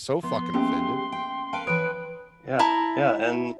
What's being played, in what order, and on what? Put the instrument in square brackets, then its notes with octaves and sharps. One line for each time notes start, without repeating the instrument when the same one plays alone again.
[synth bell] F3 [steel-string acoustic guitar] B3 [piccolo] C6
[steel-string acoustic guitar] G3 G4 G#4 [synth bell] A#3 B3 C#4
[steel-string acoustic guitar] G5
[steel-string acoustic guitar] A#4 B4 F5 [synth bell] G5 A5 D7
[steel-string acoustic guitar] E3 C#5 [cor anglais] B4 [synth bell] D#6 [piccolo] D7
[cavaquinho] E4 A5 A#5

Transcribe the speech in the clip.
so fucking offended. Yeah, yeah, and